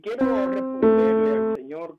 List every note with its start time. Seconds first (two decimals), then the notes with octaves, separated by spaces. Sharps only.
0.21 C4
0.83 A3